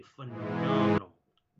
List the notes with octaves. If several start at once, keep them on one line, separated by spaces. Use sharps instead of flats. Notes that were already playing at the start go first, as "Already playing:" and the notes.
G#2 E3 G#3